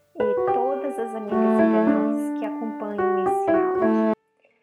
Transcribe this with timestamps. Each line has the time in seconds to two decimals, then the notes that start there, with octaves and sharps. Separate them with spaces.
0.20 B4
0.37 F#4
0.47 G4
1.31 A3 F#4
1.59 E4
1.87 D4
2.98 F#4
3.26 G4
3.48 E4
3.54 F#4
3.75 F#4
3.81 A3 E4